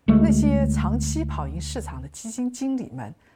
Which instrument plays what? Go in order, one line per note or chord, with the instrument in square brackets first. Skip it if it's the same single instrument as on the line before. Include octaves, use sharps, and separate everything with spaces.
[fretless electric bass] D2 G#3 A3